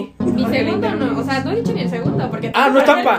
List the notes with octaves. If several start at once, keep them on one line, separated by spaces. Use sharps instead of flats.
F2 B2 G#3
E1 G#2 C#4
G1 C4 C#4
D2 F3
C3 E3 A3 A#3